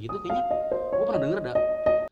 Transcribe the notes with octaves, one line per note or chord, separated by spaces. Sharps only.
D#6
F5
D#5
C5
C#5
D#5
D#5
D#5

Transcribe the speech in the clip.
gitu kayaknya gue pernah denger ada